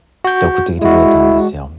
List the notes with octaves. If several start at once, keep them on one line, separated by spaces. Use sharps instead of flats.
F#4 G6
G#3 E4 F#4